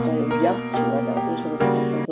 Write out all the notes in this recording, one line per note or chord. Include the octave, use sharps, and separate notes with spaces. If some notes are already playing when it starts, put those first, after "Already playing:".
Already playing: B2 A#3
A#4
B2 A#3 G4
G4
C#3 G3 A#3 F#4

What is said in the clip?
to je už ďalší level, vieš, lebo potom sa už